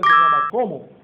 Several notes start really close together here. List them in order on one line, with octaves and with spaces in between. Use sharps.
D6 A#6 G#6 E6